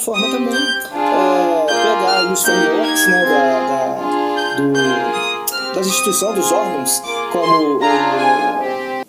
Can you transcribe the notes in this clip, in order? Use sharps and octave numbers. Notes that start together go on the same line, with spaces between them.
C4 G4 D#6
G6
D4 F4 G#4
A#3 F4 G#4 G6
F6
A#3 D#4 G4 G6
G#6
C4 F4 G#4
D4 F4 G#4
G6
A#3 F4 G#4 G6
D#6
C4 G4 F6
D#6
C4 F4 G#4
A#3 F4 G#4 D6
C6
D4 F4 G#4 A#5
G#5
C4 G4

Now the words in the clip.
forma também é pegar aí os frameworks né, da, da, do, das instituições, dos órgãos, como uh,